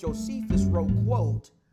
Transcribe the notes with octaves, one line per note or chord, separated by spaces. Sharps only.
A3
F#2 G3
A1